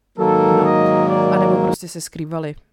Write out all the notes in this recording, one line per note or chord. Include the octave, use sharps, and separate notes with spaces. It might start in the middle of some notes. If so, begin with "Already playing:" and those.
G#2 D#3 F#3 A#3 A4
D#5
D5